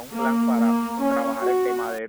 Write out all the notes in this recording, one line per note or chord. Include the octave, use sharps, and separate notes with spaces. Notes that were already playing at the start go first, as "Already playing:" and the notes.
A#3
A#3
C#4
F#4